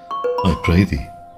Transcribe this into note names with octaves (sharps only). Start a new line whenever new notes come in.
C#6
B4
B5
C6
C6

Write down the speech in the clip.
I pray thee,